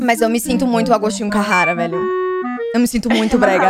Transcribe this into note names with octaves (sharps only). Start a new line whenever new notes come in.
D#4
F#3
F3
G3
G#3
D6
A#3
F#4
B3
A#4